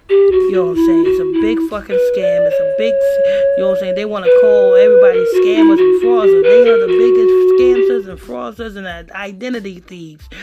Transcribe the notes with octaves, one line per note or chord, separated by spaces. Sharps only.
G4
F#4
F#4
E4
F#4
E4
B4
D5
C#5
B4
A#4
F#4
E4
F#4
F#4
G4
B4
A#4
F#4
G4